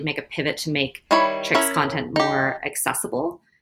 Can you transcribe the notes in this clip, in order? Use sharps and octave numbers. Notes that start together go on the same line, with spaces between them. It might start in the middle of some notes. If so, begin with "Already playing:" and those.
D#3 G3 E4 C#5 B5
C#4 E4 A#4 E5
D#4 G4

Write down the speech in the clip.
make a pivot to make Trix content more accessible